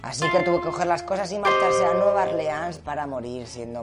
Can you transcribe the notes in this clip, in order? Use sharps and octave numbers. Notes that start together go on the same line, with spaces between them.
F4
G4 C5 D#5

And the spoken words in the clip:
Así que tuvo que coger las cosas y marcharse a Nueva Orleans para morir siendo